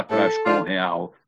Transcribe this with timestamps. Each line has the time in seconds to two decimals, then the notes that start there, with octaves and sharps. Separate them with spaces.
0.10 A2 A4
0.44 F3 D4 F4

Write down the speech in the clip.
atrás com o real